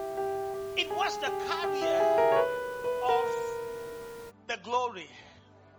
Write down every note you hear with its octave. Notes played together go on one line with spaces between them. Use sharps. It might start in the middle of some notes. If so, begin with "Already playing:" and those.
Already playing: E4 G4
G4
G4
G#4
G4
G4
E4
G#4
A#4
C#5
B4
B4
A#4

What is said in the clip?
It was the carrier of the glory.